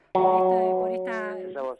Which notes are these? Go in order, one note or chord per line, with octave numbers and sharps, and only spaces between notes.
F#3